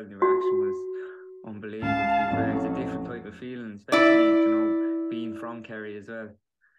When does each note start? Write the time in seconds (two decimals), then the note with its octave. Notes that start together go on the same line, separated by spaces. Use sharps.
0.22 F#4
1.82 C#2 F5 A5
2.31 A1 F2 F#3
3.92 E4 D5